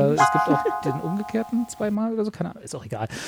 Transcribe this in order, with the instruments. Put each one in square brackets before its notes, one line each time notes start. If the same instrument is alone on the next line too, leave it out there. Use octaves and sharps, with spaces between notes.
[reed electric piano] F5 F#5 G#5 C6 D#6 F#6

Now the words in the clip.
natürlich. es gibt auch den umgekehrten zweimal oder so, keine Ahnung, ist auch egal,